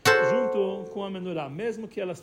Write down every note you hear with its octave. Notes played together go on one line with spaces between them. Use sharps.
F#4 A4 C5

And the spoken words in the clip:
junto com a menorá, mesmo que elas